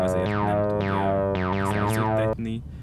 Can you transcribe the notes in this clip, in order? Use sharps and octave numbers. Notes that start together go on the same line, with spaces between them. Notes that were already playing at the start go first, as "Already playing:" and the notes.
Already playing: F#2
G#2
G2
F#2
G2
G#2
A2